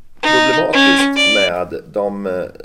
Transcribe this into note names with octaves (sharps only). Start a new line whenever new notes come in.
D#4
C#4
D5